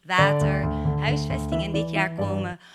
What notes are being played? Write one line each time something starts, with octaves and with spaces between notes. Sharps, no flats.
D3 D5
D2
D2
D3
D2
D2
E3 E5
E3 D5
E3 E5
G2 D5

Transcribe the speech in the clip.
water, huisvesting. En dit jaar komen